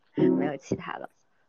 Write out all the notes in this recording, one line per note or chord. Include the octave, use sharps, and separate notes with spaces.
D3 F#3 C4 E4